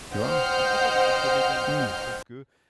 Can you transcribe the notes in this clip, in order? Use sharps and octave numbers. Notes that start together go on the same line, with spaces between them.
C5 D#5 F#5 G5 F6 G6